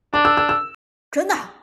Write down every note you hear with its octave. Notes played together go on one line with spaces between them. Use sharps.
D4 D6
E6
E6
E6